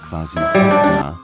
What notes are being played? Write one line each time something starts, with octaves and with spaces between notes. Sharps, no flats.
E4
G3
D4
D4